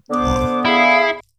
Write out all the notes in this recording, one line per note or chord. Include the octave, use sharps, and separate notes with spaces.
D3 B3 C5 D6
E4 G#4 F5